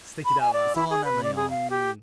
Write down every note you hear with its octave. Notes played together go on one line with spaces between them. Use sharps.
B5
G#5
D5
E4
G#4
B4
D5
G#4
F5
G4